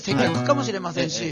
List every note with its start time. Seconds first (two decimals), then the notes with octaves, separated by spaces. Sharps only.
0.11 C#3
0.19 B3
0.27 E3
0.35 B2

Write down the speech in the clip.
接客かもしれませんし、はい。